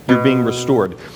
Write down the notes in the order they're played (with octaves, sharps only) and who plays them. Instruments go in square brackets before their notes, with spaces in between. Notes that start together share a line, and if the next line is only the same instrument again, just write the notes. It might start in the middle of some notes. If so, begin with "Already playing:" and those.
[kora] B2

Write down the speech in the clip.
You're being restored